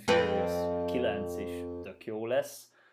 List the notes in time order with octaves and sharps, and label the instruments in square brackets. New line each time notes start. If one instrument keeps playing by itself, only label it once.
[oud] F2 C4 B4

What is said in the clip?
Furious 9 is tök jó lesz,